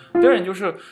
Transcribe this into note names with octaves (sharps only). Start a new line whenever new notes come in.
F4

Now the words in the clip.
第二点就是，